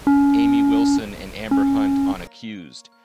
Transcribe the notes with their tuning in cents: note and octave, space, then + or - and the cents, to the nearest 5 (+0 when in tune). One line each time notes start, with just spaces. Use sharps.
C#4 +30
C#4 -5